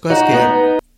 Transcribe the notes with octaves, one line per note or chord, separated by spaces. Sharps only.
D#4 F#4
B3 D#4